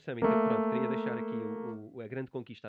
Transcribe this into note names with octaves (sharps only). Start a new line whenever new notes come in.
A3 A#3